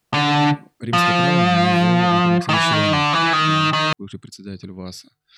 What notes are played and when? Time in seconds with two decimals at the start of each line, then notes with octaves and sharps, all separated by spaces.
0.14 D3
0.93 F3
2.49 D#3
2.53 E3
2.73 D#3
2.93 D3
3.13 E3
3.33 D#3
3.73 D#3